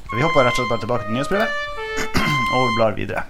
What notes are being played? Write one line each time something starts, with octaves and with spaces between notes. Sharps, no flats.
C6
D#5
D5
A4
C6